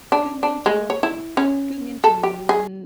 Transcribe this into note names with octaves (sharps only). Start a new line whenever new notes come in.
D4
D4
G#3
C#5
E4
C#4
A4
G4
G#4